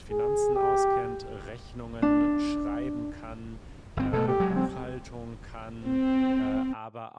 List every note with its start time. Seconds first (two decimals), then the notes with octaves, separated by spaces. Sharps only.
0.11 G#4
0.55 G4
2.02 D4
3.97 G1 C4
4.13 B2 A3 A4
4.28 G4
4.40 F#3 G#3
4.56 C4
5.86 C4